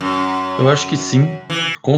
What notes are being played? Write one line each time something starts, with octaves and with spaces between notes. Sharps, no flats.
F#2
E3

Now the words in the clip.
Eu acho que sim, Com